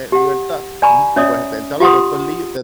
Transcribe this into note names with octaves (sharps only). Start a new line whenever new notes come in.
G4 F#5
D5 G#5 A#5 B5 C#6
C#4 C#5 D5 E5 D#6
F4 G4 F#5 C6 D#6